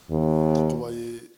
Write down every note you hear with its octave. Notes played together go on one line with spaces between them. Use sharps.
D#2